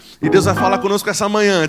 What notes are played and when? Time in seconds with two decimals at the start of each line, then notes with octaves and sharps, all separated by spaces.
0.23 D#3 B3 G#4
0.43 G#1
0.57 B3 F#5 C#6 D6 G6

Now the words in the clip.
E Deus vai falar conosco essa manhã.